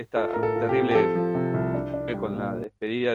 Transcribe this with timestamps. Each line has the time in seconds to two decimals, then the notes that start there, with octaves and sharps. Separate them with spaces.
0.16 F4 A4
0.34 A2 A#4
0.43 A4
0.56 F4
0.69 G4
0.76 C4
0.91 G4
0.95 F3 A4
1.15 F3
1.35 C3
1.54 C2
1.74 D4
1.94 D4
2.14 G3
2.33 A#2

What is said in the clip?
esta terrible con la despedida